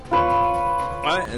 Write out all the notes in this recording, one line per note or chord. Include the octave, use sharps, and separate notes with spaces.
F4 B4 C#5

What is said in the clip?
あれ？